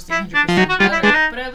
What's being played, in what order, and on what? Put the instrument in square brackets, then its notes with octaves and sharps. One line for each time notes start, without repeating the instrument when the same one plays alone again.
[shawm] E4
D4
[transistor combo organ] F3
[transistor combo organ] F#3 [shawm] D#4
[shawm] F#4
[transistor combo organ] G3 [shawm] F4
[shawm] E4
[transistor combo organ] G#3 [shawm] D4
[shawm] D#4